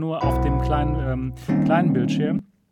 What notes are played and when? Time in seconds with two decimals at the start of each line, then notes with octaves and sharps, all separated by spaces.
0.21 B1 B2 E4 C5 F#5 B5
1.48 D#3 G3 A#3 C4 C#4 D#4